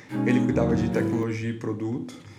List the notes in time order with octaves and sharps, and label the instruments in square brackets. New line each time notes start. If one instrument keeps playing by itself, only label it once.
[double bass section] B2 G#3 C#4 [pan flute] D#4
[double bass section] D#2 C#3 F#3 A#3
[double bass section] G#2 [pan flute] E4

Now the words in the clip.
ele cuidava de tecnologia e produto